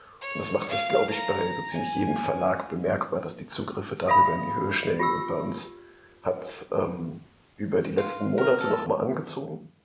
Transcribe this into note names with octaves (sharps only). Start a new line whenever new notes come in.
C#5
F5
A#5
G#5
A4 E5 F5 B5
F4 G4 E6
F4
A#4
A4